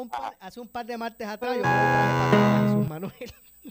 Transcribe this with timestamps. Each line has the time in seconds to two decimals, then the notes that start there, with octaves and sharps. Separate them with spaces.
1.42 B3
1.63 E2 C3 G#5
2.33 G#3 G#4